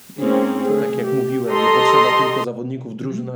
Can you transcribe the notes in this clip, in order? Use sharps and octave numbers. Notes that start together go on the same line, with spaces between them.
A#3 C4 C#4 G#4
A3 G#4
G4
G4 A4 D#5 A#5 C6